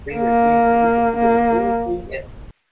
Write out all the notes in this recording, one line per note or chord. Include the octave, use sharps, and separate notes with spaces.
A#3
A#3